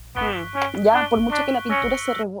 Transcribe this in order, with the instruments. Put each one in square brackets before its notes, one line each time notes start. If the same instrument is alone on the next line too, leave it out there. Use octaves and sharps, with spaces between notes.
[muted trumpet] B3 [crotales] C#6 F#6 B6 D7 G7
[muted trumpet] C#4 [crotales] C#6 F#6 B6 D7 G7
[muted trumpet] D4 [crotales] C#6 F#6 B6 D7 G7
[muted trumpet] D4 [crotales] C#6 F#6 B6 D7 G7
[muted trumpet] C#4 [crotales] E6 A#6 C#7 F#7
[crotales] E6